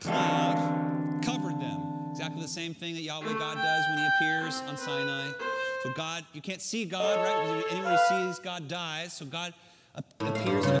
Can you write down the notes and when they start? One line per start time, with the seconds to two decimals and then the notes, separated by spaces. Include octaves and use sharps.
0.05 D3 E3 C4 D4 F#4 F5
3.21 A3
3.56 G5
3.97 G5
4.41 C4
4.80 B4
5.39 C5
7.00 A4 C#5 D#5
7.85 B4 F5
10.20 A2
10.35 F5
10.46 G2
10.63 C#3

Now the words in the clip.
cloud covered them. Exactly the same thing that Yahweh God does when he appears on Sinai. So, God, you can't see God, right? Because anyone who sees God dies. So, God appears in a